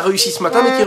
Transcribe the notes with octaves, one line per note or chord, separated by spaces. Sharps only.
A#4
C4 A#4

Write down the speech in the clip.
réussi ce matin, mais qui ne